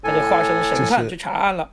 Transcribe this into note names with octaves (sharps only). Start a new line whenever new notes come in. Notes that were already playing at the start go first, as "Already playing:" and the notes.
A2 A4 G#5